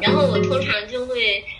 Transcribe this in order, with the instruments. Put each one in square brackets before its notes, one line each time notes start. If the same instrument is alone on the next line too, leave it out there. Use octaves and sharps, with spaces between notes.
[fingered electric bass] G#2 F3 A3 [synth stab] F#3 G#3
[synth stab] F#3 G#3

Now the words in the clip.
然后我通常就会